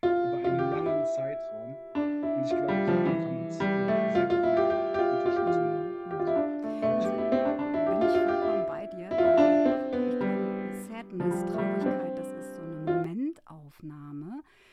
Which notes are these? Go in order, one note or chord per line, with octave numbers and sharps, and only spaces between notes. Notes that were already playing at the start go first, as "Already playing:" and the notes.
F4
F4
G4
G4
E4
D4
E4
F4
G3
F3
E3
G3
A3
F4
F4
E4
G4
G4
G4
F4
F4
G4
F4
G4
F4
E4
D4
A3
A3
B3
G4
E4
C4
D4
D4
E4
G4
F4
F4
G4
E4
E4
F4
E4
D4
C4
B3
G3
F3
G3
A3
G3
D4
C4
F4